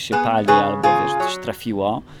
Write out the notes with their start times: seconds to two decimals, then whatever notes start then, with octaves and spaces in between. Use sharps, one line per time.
0.12 B3 G#4 B4
0.48 C#3 G#4 B4
0.83 C#3 F4 G#4
1.20 F#3